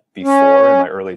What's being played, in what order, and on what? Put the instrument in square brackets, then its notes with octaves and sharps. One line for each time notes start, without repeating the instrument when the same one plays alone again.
[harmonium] C#4